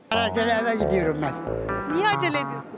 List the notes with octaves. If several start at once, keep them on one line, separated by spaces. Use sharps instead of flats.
F#2
B3
G3
D2
B3
E3
A1
G3
E3
C#3
C#3